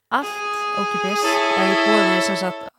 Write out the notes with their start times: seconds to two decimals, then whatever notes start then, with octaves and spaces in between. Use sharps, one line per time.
0.22 G#4
1.21 E4 A4 C#5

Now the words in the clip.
allt ókipis eða í bóði sem sagt